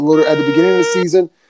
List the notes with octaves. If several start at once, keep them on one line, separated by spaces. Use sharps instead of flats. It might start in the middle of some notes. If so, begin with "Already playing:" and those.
A#4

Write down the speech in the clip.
little at the beginning of the season.